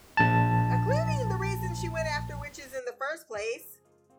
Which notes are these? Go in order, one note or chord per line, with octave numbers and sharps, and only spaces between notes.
A#1 A5